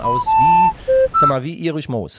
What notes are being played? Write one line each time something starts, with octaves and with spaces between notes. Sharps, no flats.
B5
A5
C5
E6